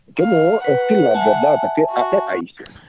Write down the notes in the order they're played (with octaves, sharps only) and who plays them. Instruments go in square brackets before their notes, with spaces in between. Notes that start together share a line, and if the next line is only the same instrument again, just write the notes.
[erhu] F5
[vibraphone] B4 [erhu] F#5
[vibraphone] E5 G#5 A5
[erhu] F#4